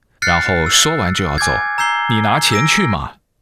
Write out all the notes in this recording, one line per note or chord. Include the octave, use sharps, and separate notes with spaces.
F6 F#6 A6 C7 C#7
E6
G#5 D6 G6 G#6
A#5 E6 G6 C7 G7
E6 A#6 D7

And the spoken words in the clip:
然后说完就要走，你拿钱去嘛？